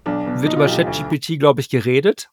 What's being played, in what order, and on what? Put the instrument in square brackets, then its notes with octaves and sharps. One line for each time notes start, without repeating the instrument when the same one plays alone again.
[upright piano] B1 D4
B2
B2 D#4
F4
B1 G4
D2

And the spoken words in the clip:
wird über ChatGPT, glaube ich, geredet.